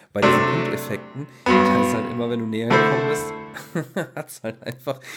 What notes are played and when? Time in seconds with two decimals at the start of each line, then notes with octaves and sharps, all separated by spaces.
0.22 C3 F#3 A3 D4
1.46 G2 F#3 B3
2.70 D3 A3 E4 A4 C5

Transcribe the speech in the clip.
Bei diesen Bluteffekten, da ist halt immer, wenn du näher gekommen bist, hat es halt einfach